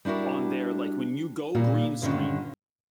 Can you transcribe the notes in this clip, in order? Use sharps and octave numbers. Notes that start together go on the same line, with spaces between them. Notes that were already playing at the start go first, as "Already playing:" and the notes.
G3 D4 E4 F#4 A#4
A#2 G3 A#3 F4
G2 D3 D#3 C#4 F4